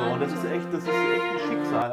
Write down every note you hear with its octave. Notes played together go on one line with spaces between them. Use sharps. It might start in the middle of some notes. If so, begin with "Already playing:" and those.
Already playing: F3 C4
F4 A#4
D3 F3 D4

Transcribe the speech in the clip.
Und das ist Verwandte. echt, das ist echt ein Schicksal.